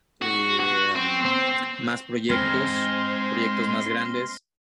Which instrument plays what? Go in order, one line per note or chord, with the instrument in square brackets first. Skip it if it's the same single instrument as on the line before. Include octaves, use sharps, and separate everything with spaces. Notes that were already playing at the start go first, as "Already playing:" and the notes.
[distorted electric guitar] F#4
F#4
C4
C4
[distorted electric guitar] G#2 [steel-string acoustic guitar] C4 [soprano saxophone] C6 [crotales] F6 A#6